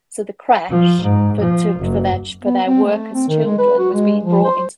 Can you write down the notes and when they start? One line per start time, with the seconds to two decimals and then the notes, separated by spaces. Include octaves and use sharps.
0.70 F3
1.02 G#2
1.41 F3
1.79 F#1
2.43 B3
2.66 C4
2.84 A3
3.14 C4
3.28 D#3
3.45 G#3
3.59 B4
3.78 F#4
3.93 G#3
4.23 F3
4.45 C5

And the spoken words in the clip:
So the creche for to for their for their workers' children was being brought into